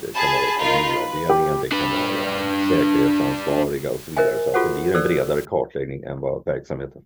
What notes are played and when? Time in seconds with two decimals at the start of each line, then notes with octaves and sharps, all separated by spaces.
0.15 G#4 A5 B5
0.60 D#4 F4 A#4
0.91 B4
1.29 G4
1.72 D4 B4
4.17 A#4 C5 D#5 E5 G#5
4.54 F4 F#4 G#4 A4 C5 F#5
4.94 A4 C5 D5 E6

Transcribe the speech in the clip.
Det kan vara ekonomiavdelningen, det kan vara säkerhetsansvariga och så vidare så att det blir en bred bredare kartläggning än vad verksamheten